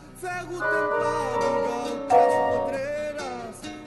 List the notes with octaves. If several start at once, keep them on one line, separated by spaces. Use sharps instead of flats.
G#4 D5 D#5 B5 C6 F#6
A#4 D5 A#5 B5
C#4 A4 A5
F#3 A#3 B4 D#5 F5 F#5 A#5